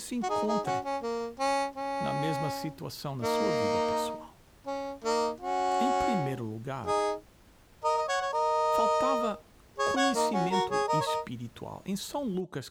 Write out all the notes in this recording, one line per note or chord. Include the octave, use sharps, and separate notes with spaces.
F#4
D#4 G#4
D#4 G#4
C#4 F#4
C#4
A#3
C#4
C#4
A#3 D#4
C#4
A#3 D#4
C#4 F#4
D#4 G#4
A#4 D#5
D#5
C#5 F#5
C#5
A#4 D#5
G#4 C#5
C#5 F#5
A#3 D#4
C#4 F#4
F#4 A#4
G#4 C#5
A#4 D#5
C#5
A#4 D#5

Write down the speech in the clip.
se encontre na mesma situação na sua vida pessoal. Em primeiro lugar, faltava conhecimento espiritual. Em São Lucas